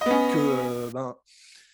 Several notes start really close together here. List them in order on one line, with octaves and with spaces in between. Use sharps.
D#5 B3 C#4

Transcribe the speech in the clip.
que euh, ben